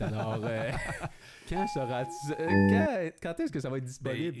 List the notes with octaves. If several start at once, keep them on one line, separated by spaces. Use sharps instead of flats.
G#5
G2 A5 A6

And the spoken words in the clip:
Alors, euh, quand sera euh, quand, quand est-ce que ça va être Ben, disponible?